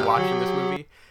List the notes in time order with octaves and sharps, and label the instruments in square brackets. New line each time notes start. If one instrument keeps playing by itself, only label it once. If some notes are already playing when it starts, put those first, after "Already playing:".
Already playing: [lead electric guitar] G4
[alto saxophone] F#3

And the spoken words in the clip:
we watched in this movie,